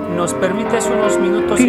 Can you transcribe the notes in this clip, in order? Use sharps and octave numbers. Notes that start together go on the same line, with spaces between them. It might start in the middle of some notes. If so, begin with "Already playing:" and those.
Already playing: G2 A3 D#4
C4
C3
A3
C2 G4
G3 D#4
C4 F4
C4
D#2